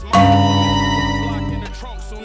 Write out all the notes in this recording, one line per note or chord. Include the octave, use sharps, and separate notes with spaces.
G2 C#3 F5 A#5 B5 C#6